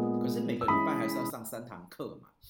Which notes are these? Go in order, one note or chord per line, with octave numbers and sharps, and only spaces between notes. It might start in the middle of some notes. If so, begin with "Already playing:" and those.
Already playing: A#2 G#3 B3
E6
E3 G#3 C#4 B5 D#6